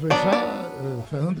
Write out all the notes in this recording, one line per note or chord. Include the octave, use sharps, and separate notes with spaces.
F#3 B3 D4 D5
D5